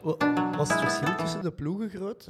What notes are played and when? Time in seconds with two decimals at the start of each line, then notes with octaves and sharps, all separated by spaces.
0.20 B2 D4
0.37 F#3
0.53 F#3
0.70 G#3 E4
0.82 B3 E4
1.03 B3 A4
1.19 E3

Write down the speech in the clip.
wa- Was het verschil tussen de ploegen groot?